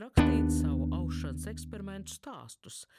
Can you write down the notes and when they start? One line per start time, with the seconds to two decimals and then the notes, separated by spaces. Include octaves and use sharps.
0.17 D#2 B3 D4